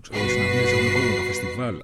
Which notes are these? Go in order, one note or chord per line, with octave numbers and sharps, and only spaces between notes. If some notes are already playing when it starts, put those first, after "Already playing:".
G1 B2 F#4 B4 C7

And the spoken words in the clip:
Ξέρω, οι συναυλίες έχουν κόσμο, τα φεστιβάλ.